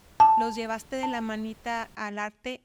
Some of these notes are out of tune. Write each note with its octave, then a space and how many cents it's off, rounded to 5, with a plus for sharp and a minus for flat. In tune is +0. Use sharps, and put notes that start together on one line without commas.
A5 +0
A5 +15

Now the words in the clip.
los llevaste de la manita al arte.